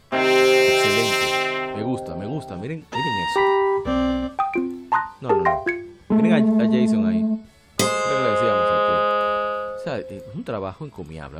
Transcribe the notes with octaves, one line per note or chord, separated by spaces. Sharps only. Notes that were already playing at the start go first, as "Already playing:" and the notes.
C3 D#3 C4
A#5
G4 B5 B6
B1 C4 D5
G5 D#6
C4 F4 D7
A5 A#5 C6 D#6 F#6 A#6
G4 G#4 A#4 A5
E5 F5 G5 C6 A#6
F4 G#6 C#7
G#3 A3
G#3 C5